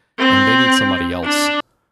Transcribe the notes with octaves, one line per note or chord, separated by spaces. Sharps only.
C4
D4